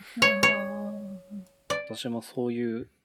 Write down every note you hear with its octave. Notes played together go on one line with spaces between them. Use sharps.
C#5
C#5
D5